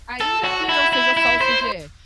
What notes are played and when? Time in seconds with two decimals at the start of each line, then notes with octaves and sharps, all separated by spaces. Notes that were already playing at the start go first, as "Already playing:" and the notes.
0.21 A4
0.45 F#4
0.69 E4
0.93 E4
1.17 E4
1.41 C5